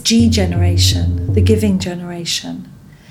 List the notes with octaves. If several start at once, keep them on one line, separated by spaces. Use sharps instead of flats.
F2
F#2
F2
F#2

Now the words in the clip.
G generation, the giving generation,